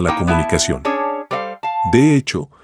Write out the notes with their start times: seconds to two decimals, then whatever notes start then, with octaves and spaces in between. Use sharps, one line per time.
0.08 A#3 D#4 E4 G5
0.27 B3 E4 E5 A5
0.85 C#4 D4 G#4 C#5
1.31 G3 A4 C5 D#5 F5
1.63 F5 A5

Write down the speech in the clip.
la comunicación. De hecho,